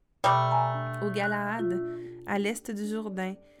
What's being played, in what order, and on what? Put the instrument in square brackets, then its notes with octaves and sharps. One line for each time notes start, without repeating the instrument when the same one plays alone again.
[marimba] B2 [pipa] G3 A3 D5
[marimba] G#5 A#5
F#6
F4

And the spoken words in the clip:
Au Galaad, à l'est du Jourdain,